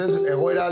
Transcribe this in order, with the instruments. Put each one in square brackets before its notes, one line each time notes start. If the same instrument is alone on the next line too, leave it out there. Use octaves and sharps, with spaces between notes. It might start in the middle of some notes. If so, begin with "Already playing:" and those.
[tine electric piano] G4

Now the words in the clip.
ez, egoera